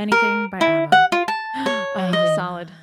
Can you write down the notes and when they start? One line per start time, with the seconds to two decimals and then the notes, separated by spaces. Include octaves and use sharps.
0.12 A#4
0.61 E4
0.92 F#5
1.12 F4
1.28 A5
1.66 C#5
2.13 D#5